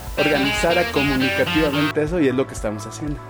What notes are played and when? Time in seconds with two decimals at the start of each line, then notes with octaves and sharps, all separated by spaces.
0.18 G3
0.35 G3
0.44 G#3
0.70 A#3
0.96 G#3
1.22 G3
1.47 F3
1.73 D#3